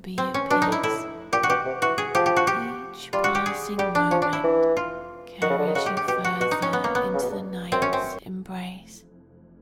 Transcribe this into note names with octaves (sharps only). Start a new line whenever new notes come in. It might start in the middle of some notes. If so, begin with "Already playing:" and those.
C4
C#4
B2 D4
A2 D#4
E4
A2 E4
A#2 G4
F#4
B2 G4
C3
E3 F#4
G#4
F3 G4
G4
F#4
G4
G3 F4
F#4
G4
G#4
G3 G4
D4
F3 C#4
D4
E4
E3
F4
D#3 F#4
C#3
D3
D#3
C#3 F#4
G4
G4
B2 G4
F#4
B2 F#4
D#4
C#4
B3
A#3
B3
C#3
B2
G2
F#2 C4
C#4
C4